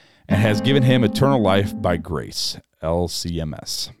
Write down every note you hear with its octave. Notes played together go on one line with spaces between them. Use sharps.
G#3 A3 C4 C5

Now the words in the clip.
and has given him eternal life by grace. LCMS.